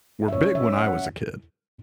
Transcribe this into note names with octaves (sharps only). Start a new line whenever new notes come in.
E5
B2 F#3 C#4 C#5
E5
F#5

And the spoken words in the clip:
were big when I was a kid.